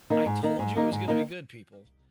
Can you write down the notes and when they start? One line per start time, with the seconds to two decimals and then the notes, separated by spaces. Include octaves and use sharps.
0.10 D#3 A#3 D#4
0.26 G#2
0.43 D#3 A#3 D#4
0.59 G#2
0.76 D#3 A#3 D#4
0.92 G#2
1.08 D#3 A#3 D#4